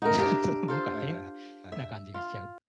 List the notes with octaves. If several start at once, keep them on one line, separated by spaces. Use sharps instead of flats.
A3 D#4 F#4 A#4
D4 G4 A4 A#4 E5
F4 A4 C5
E5
F4